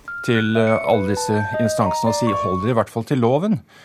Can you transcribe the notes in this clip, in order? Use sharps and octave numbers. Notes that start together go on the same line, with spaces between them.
F6
F#6
E5
C#7
B4
A5
G6
D#5
A#5
D5
C#6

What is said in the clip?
til eh, alle disse instansene og si hold dere i hvert fall til loven.